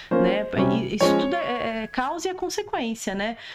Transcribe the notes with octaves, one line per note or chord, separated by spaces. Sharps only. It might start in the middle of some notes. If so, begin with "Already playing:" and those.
F3 A#3 C#4 C5
C3 G3 C#4
F3 G#3 C#4 C#5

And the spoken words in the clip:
né? Isso tudo é, é causa e é consequência, né?